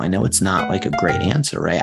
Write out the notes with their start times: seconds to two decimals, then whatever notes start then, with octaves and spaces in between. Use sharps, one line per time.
0.18 E2 G#3
0.58 A3 B4 F#5
0.93 A#3 F5
1.08 F#2 C3 A#4 G5